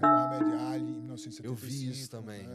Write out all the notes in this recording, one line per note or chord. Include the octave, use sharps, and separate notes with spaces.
D4 E5 E6
D#4